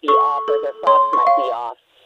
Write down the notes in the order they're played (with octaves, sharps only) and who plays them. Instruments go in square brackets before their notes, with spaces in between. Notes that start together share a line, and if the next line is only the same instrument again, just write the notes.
[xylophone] A4 C#6
A4
C#5 C6
C#6
F5